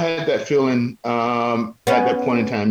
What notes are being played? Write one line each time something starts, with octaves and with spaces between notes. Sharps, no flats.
B3 C#4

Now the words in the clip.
had that feeling um, at that point in time,